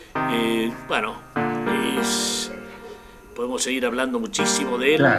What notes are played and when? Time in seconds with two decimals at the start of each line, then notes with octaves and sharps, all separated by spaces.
0.15 C3 D#3
1.36 A#2 D3
1.66 G3 A#3
1.97 G3 A#3
4.39 G3 A#3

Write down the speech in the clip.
Eh, bueno, es, podemos seguir hablando muchísimo de él.